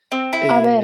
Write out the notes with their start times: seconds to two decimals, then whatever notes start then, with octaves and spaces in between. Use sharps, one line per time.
0.12 C4
0.33 E4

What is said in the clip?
a ver.